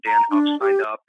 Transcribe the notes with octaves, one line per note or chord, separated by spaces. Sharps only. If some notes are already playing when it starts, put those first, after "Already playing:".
A#5
D4
G4